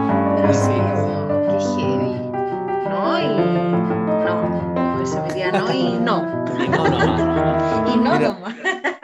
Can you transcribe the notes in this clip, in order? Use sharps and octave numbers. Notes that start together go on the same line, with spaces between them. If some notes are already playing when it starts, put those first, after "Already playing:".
Already playing: A2 C#4
G2
D4
G#2
C4
G2
D3
D3
D4
G2
B3
C3
B2
B2
G4
F#3
G4
G3
E4
D3
F3
F3
A2
A2
D#4
A2
F2
F2
C4
C3
D#3
D#3
F#4
G3
F3
F3
E4
B2
B3
F#2
E2
E2
E4
D#3
E4
A2
B3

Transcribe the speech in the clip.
Pero sí, sí, oh, qué heavy. no y no, como dice mi tía, no y no. Y no nomás. Y no Mira, nomás.